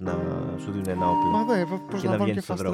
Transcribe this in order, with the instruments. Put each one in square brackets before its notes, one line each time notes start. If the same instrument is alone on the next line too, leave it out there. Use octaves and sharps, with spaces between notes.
[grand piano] C3 D#3 G3 C4 G4
[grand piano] D3 G3 D4 [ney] A#5
[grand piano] A#2 F3 C4 G4